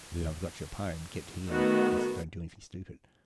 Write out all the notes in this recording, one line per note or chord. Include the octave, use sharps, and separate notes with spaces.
D#3 A3 B3 F#4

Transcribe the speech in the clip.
Yeah. I've got your poem. Get here and don't do anything stupid.